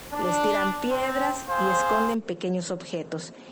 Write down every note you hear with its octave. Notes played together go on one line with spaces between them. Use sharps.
D4
C4
C4 G#4 C5 F5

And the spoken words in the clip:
les tiran piedras y esconden pequeños objetos,